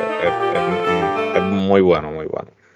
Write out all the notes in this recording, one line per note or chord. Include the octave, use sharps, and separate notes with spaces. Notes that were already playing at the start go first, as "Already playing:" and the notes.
Already playing: A3
D#4
A#2 G4
G4
F3 G4
A4
G2 A4
G4
A3 A4
G4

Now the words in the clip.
es, muy bueno, muy bueno.